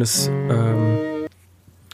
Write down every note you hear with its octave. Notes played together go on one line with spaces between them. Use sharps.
C#3 F#3
D#4 A#4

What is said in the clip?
Das ähm,